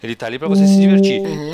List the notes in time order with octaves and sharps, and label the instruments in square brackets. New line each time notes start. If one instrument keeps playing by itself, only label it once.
[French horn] G3